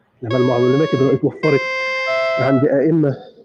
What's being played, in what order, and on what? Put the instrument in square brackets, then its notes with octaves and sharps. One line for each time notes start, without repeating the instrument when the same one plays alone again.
[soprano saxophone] C#5
C5
[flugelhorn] E5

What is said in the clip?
لما المعلومات اتوفرت عند أئمة